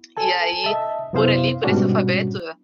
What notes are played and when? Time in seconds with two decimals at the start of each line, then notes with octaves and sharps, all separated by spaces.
0.17 A4 G#5 A5
0.64 D#5 E5 A5
1.13 F#2 C3 B3 E4 C5 F5
1.64 G#2 B2 G3 C#4 D4 F#4